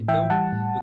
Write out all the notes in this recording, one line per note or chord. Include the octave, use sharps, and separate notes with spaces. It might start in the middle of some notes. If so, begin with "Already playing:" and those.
Already playing: A2
E3 E5 G5
G3 F#5 A5
A2